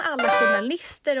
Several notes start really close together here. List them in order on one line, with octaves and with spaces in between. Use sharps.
F5 D5 G5 B4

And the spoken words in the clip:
alla journalister